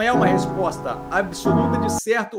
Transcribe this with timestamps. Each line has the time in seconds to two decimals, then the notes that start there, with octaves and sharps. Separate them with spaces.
0.13 C#3 E3 G3 B3 F#4
1.45 F#2 E3 A#3